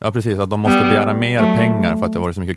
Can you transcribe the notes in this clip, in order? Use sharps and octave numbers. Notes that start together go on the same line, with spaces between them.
G3 B3
F#3 A3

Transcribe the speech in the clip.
ja precis, att de måste begära mer pengar för att det har varit så mycket